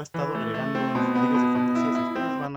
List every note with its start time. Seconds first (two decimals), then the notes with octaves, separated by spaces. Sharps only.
0.14 E3
0.35 A3
0.54 A3
0.75 C4
0.95 B2
1.15 B3
1.35 B2
1.55 B2
1.75 E4
1.95 E4
2.15 C4